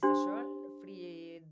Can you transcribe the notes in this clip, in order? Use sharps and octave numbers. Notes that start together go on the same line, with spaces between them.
D4 G4 C5 C6